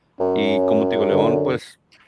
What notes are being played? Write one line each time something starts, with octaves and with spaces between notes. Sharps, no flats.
F#2 C#4
D3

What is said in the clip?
Y como te digo, León pues